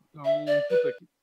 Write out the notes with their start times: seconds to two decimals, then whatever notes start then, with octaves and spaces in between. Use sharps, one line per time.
0.25 E5
0.47 D5
0.70 B4